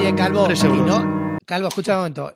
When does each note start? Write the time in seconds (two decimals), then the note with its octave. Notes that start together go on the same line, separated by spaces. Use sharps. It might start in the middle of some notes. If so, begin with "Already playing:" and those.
Already playing: G2 D#3 F#3 A#4
0.61 G2 D#3 F#3